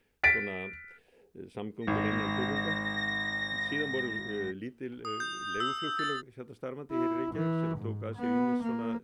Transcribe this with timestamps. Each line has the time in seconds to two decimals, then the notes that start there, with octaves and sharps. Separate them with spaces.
0.24 A6 B6 D7
1.87 G#1 A#6
5.05 D#6
5.20 G6
5.60 E6
5.99 A6
6.91 E4
7.35 E3
7.78 G#2
8.16 B3
8.63 A#3